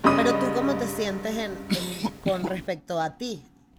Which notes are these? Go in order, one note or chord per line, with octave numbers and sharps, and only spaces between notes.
F#1 G2 C#3 D#5 B5 D#6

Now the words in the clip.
todo. Pero tú cómo te sientes en, en- con respecto a ti.